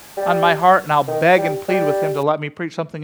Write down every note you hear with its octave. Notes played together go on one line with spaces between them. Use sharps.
G3
D#3
G3
G3